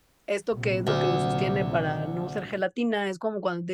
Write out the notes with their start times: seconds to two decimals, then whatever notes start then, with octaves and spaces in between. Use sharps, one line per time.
0.53 A#1 C3 F#3
0.87 D2